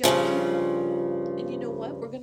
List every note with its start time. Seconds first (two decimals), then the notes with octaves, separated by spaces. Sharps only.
0.04 G2 A#2 C#3 F3